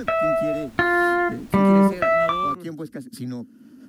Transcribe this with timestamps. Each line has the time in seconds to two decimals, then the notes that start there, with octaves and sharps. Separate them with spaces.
0.08 E5
0.79 F4
1.54 G3
2.02 E5
2.29 D6